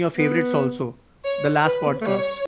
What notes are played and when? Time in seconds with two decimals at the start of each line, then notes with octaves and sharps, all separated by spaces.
0.17 B3
1.25 C#5
1.65 B4
2.01 A3
2.05 G3 C#5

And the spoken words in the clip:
your favorites also. The last podcast,